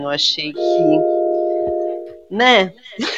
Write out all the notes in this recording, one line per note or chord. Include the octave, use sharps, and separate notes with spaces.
F4 G4 G#4 A#4 D#5 F5